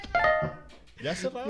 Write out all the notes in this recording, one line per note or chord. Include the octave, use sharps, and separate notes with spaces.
D#5 F5 A5